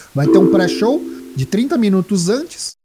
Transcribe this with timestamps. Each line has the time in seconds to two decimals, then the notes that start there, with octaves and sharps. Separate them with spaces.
0.24 C4 E4 F4 G4 A4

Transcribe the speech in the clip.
Vai ter um pré-show de 30 minutos antes.